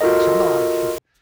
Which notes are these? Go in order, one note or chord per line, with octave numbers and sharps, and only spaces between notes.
F4 F#4 A4 A#4 D#5